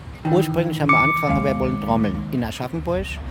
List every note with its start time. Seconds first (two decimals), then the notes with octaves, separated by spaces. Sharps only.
0.25 D#3 E3
0.89 D6 C#7
1.27 D#2 G#3 F5